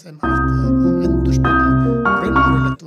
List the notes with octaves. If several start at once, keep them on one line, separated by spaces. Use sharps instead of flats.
C2 D#6 G6
C3
C4
F3
C2
C3
C2 D#6 G6
C3
A#3
G3 C#6 F6
C2
C#6 F6
C3